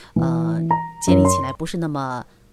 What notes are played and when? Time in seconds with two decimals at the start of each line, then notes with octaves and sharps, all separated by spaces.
0.16 E3
0.71 A#5
1.08 F#2
1.25 C6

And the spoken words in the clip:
呃，建立起来不是那么